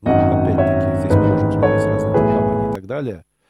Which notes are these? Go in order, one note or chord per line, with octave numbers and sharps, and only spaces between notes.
G#1 F#2 D#3 D#5 F#5
C#5 E5
A1 G#2 D#3 B4 D#5
A4 C#5
B1 A2 E3 G#4 B4